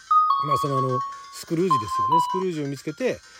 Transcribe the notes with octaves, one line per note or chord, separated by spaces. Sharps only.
D#6
C#6
C#6
C6
B5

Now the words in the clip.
まあそのあのスクルージですよね。スクルージを見つけて、